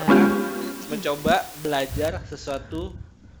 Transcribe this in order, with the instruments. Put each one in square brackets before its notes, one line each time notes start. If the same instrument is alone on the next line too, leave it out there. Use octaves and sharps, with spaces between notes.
[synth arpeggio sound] G#3 B3 C#4 F4 G4